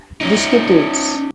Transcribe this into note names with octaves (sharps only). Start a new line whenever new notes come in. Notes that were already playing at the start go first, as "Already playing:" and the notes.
C#4 D#4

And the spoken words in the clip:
dos quitutes.